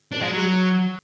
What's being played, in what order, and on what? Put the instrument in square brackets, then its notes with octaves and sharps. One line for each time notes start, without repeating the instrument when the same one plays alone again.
[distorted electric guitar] D4
G#3
F#3